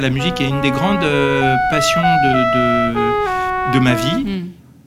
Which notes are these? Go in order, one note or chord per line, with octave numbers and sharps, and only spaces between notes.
B3
C#4
B4
F#5
E5
F#5
E5
G#4
F#4
E4